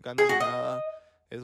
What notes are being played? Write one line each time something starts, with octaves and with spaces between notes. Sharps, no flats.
G#4
F#4
D#5